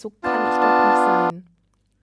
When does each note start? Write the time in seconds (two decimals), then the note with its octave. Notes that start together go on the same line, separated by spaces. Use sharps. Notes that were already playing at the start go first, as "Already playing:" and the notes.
0.23 B3 D4 F4 A5
0.61 A5